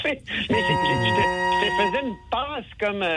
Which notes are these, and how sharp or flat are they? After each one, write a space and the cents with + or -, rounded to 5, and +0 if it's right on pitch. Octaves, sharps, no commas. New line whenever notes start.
F#3 -40 A#5 +30